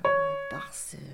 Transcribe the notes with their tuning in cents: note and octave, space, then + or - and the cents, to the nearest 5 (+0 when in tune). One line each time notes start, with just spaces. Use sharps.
C#5 +5